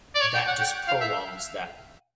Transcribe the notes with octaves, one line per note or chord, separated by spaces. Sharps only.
D5
C#5
G5
F#5
G5
F5
E5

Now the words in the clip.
that just prolongs that